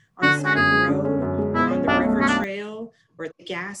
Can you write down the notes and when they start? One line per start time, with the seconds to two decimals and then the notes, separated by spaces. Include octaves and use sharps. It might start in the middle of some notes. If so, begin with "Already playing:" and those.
0.22 D3 F#4
0.39 C#4
0.45 F#4
0.55 F#2 G#4
0.71 G#3
0.88 D3
1.05 C#4
1.22 F#2
1.38 G#3
1.54 B2 E4
1.71 C#4
1.87 B1 D4
2.04 A3
2.20 B2 C#4
2.28 D4